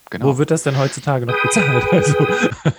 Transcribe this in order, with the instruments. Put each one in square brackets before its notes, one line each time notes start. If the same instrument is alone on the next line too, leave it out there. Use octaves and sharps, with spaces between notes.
[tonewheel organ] G#4 B4 G5 D#6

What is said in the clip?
Genau. Wo wird das denn heutzutage noch gezahlt? Also.